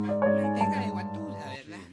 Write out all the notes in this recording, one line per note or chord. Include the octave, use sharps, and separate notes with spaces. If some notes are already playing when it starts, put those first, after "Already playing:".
Already playing: G#2
D5
C#5
G#2 D5
G#5
G2 A5